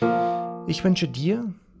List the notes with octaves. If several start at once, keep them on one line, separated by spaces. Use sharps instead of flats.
F3 A#3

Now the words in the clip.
Ich wünsche dir